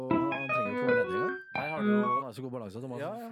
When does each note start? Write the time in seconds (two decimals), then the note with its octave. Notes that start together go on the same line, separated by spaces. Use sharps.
0.11 E4
0.32 G#5
0.49 D#5
0.65 B3
0.89 B4
1.04 F#4
1.29 G6
1.56 G5
1.77 G#3
2.03 C#6